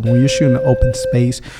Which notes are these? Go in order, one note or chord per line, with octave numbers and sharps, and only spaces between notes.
C5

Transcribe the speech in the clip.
But when you're shooting an open space